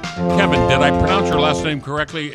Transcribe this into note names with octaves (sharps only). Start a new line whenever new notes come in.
F2 F3